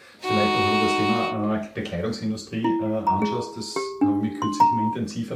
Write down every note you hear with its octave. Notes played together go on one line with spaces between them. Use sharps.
D#4 F#4
E4
A#5
G#4
G4
D4
C6
A#5